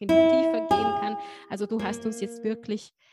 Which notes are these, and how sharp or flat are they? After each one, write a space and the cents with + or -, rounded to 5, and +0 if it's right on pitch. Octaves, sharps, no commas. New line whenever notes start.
E4 -20
G#4 -40
A#3 +0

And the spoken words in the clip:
in die Tiefe gehen kann. Also du hast uns jetzt wirklich